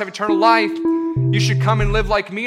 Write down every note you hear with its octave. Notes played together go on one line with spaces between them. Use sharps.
E4
E4
C3
D1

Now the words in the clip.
I have eternal life. You should come and live like me.